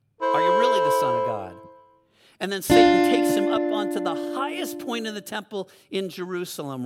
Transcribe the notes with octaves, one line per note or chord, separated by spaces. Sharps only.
E4 A4 C5
D4 F4